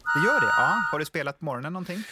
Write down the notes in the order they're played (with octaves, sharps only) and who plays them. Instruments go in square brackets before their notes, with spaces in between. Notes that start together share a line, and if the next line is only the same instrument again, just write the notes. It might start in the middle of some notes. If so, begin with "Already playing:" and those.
[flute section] A#5 D#6 F6 F#6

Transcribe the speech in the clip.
Det gör det? Ja. Har du spelat på morgonen någonting?